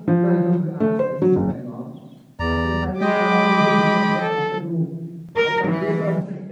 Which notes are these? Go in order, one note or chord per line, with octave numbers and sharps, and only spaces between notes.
F3
A3
C5
F#3
F#1
E2 D5 A#5
G#3 D#5 G5 B5 D6
A4
A#4
E3